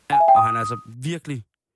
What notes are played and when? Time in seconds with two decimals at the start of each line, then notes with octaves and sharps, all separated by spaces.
0.12 G#5
0.20 E5
0.28 G5
0.36 D#6